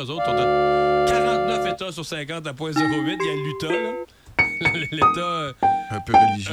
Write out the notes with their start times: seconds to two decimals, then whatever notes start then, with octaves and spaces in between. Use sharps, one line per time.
0.18 D2 D5 F5
2.76 D#4 G#5 A#6
3.20 G4 C6 C7
3.70 F4 B4
4.39 C#7
4.65 C#7
5.02 D#6
5.63 G5
6.14 G5